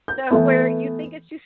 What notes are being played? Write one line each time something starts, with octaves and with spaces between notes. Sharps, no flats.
G6
E3 A3 B3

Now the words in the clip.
So where you think it's just